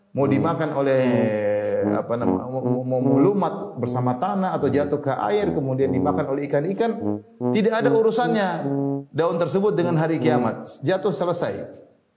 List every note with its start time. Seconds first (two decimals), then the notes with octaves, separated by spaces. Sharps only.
0.22 G#2
1.02 B2
1.82 G#2
2.22 F#2
2.62 B2
3.01 C#3
3.82 B2
4.62 F#2
5.41 E2
5.82 F#2
7.01 G#2
7.41 B2
7.81 C#3
8.21 E3
8.61 C#3
9.80 B2
10.20 B2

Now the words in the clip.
mau dimakan oleh apa nama, mau melumat bersama tanah atau jatuh ke air, kemudian dimakan oleh ikan-ikan, tidak ada urusannya daun tersebut dengan hari kiamat. Jatuh selesai.